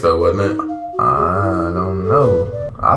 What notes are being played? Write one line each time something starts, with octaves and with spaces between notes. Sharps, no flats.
A#4
D#4
F5
F#4
G#4
E4
G4
A4
B4
D5